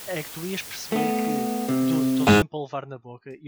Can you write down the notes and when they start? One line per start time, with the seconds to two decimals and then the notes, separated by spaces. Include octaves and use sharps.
0.92 A3 B3
1.68 C3
2.27 G#2 E3